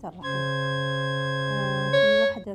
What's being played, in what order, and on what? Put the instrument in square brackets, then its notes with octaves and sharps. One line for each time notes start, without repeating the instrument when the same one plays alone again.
[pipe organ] C#3 C5 G#6
[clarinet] C#5